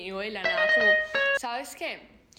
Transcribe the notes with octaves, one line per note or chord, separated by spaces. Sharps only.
E5
D#5
D#5
D#5
C#5